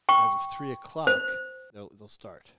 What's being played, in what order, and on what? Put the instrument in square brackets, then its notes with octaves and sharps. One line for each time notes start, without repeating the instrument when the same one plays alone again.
[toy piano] G5 C#6
C5